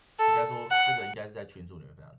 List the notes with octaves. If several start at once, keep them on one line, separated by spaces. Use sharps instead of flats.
A4
F#5